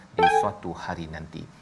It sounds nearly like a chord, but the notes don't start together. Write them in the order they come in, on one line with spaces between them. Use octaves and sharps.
A4 G5 G#5